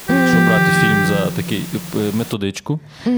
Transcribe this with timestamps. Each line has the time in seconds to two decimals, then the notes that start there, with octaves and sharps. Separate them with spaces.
0.08 F3 G4
0.33 F3
0.57 D#3
0.81 D3
1.05 F3
1.29 F3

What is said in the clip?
якщо брати фільм за такий е, методичку,